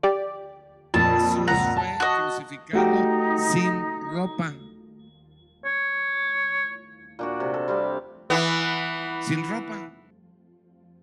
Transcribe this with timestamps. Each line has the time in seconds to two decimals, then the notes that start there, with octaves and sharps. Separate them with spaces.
0.03 G4 D5
0.94 F2 A#2 A5
1.48 C#2 F#5 A#5
1.77 A5
2.00 F#4 D#5
2.73 A3 D#4 F#4 G4
5.65 C#5
7.19 A#2 D4 F#4
7.40 C3
7.54 A4
7.68 G3 C4 E5 F5
8.30 E3 B3